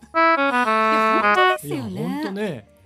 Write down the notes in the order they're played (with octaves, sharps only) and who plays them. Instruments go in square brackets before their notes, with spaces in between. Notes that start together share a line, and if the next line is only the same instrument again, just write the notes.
[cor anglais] E4
C#4
B3
A3
G#3
F#4